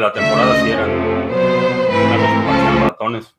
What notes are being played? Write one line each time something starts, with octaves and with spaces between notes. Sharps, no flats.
D2 C#3 F3 A3 E5
D#5
F2 C3 F3 A3 C#4
C2 B2 F#3 B3 C5
G#2 E3 A3 C4 B4
A#4
C#2 C#3 F3 A3 C#4 A4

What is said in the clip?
la temporada sí eran conejos que parecían ratones.